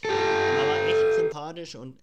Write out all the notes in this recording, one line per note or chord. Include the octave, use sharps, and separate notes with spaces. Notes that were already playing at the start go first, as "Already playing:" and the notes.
G4 A4